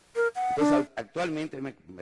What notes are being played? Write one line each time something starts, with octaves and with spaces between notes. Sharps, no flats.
A#4
F#5
D4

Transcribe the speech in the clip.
Entonces, actualmente me,